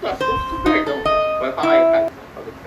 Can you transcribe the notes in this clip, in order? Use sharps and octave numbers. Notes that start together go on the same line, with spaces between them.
C5
D#4
A4
D#5
E4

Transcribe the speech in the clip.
do assunto do Verdão, mas Vai falar aí, Thales.